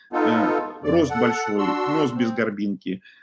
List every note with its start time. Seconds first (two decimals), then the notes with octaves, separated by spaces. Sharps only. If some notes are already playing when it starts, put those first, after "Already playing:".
0.13 B3 D#4 F4 A4
0.84 F2 D5
1.10 A4 F#5
1.58 D4 F#4 C6 E6
2.16 C4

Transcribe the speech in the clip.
э, рост большой, нос без горбинки,